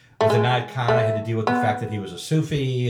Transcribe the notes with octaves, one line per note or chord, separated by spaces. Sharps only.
A3
G#3
A3
B3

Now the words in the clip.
With Inayat Khan, I had to deal with the fact that he was a Sufi